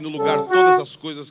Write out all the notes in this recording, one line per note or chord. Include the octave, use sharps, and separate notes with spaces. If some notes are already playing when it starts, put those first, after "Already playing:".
C#3 G3 A4
F#4